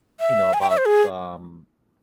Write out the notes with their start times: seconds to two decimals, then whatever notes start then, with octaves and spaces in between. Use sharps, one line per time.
0.20 E5
0.54 G#5
0.61 G5
0.70 E5
0.77 C5
0.86 G#4